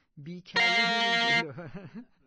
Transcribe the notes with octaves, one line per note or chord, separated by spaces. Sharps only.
A#4 F5